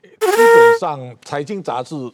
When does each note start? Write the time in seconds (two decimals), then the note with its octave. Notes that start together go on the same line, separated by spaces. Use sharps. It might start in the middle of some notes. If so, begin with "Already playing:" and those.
0.22 A4
0.27 F#4
0.32 G#4
0.37 A#4